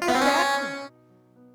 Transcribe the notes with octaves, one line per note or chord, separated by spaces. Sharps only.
F4
B3
C4
C#4